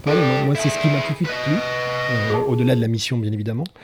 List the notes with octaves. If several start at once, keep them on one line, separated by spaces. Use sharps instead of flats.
D4 G4 A4
E4 G#4
B4 D#5
G#4 A5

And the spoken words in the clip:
parlé, moi, moi c'est ce qui m'a tout de suite plu. Euh, au-delà de la mission bien évidemment,